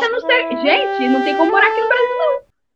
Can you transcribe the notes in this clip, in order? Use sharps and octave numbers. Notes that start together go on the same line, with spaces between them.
E4
G4
A4
B4